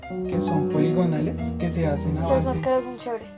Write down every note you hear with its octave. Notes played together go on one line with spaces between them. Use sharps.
F#3
G2
F#3
B2
A#3
E2
A#3
E2
G3
E2
G3